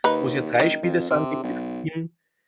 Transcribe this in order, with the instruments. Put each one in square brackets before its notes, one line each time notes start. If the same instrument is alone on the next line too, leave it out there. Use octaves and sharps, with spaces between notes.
[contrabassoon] D#2 [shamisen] D#4 B4
[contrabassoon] F#1 [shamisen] D#3
[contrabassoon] F2
C3
B1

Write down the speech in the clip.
wo es ja drei Spiele sind gegen jedes Team,